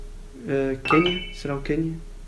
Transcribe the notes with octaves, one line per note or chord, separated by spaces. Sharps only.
E7
D#6
C#7
D7
F#7